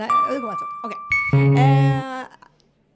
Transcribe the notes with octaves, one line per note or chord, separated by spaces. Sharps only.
D6
C#7
C#3